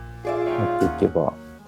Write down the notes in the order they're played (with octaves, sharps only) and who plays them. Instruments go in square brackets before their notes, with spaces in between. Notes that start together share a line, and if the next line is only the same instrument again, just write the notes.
[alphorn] F4 [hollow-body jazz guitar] G#4 D5 E5